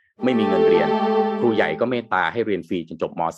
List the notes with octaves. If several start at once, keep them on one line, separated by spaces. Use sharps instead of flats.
G#3 A3 G4 A4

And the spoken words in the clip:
ไม่มีเงินเรียนครูใหญ่ก็เมตตาให้เรียนฟรีจนจบม